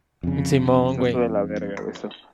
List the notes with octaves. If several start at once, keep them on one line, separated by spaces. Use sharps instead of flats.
F2 C#3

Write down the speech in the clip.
Simón, güey. toda la verga, güey, eso.